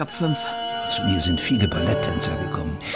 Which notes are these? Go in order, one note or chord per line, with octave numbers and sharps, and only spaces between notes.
A#3 F#6
F1
A2 D3 F#3 G3 C#5